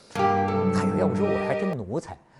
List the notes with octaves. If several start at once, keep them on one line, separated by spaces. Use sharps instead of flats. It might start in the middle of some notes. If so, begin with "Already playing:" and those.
G2 A#3 G4
C3 F#3 A4
G4 A#4 D#5